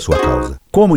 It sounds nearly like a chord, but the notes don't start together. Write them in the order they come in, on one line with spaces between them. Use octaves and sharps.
C5 G#4 F#4 D#4